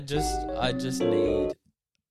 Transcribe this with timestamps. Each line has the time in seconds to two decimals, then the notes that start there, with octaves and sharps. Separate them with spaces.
0.13 G#1 D#4 G4 F#5
0.49 C#5
0.63 F#3 C4
1.00 D4 F4 A4 A#4 C5 C#5
1.25 A#1 F#4 A4 D#5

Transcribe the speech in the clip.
just, I just need,